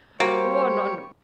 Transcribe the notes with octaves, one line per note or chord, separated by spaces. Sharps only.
G3 A#3 F#4 C5 C#5 G5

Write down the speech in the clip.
luonnon